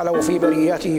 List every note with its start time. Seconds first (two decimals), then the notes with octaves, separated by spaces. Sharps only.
0.14 C#4 D#4 G#4 C#5 E5 C#6
0.43 D#4 A4 B4 D5 E6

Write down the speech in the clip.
له في برياته